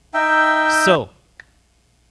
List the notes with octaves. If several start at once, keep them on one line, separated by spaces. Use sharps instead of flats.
D#4 E5 G5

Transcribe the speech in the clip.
So,